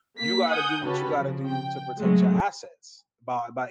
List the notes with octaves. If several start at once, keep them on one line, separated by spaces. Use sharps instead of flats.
A#3 B6
F#5 G#5 D#6 G6
C#3 C#4 F#4 G4 A4 B4
C#3 F3
G5
A2 C#3 F#3 G#3 A3